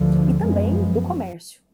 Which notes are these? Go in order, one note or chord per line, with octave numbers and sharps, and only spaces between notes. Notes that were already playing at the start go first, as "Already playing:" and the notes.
Already playing: D2 D3 F3
F#2 F3 G#3 B3